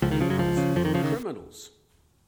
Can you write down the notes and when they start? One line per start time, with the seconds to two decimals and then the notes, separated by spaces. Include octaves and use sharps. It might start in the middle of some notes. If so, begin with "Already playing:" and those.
0.02 C#2 F3
0.11 D#3
0.21 C#3 F3
0.30 F#2 F#3
0.39 C#2 F3
0.57 C#3
0.76 F2 F3
0.85 D#3
0.94 C#3 F3
1.04 D#3